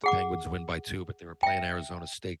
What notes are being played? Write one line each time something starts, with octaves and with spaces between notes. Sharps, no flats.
G#4 F#5 D6
E5 G5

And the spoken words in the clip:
the Penguins win by 2, but they were playing Arizona State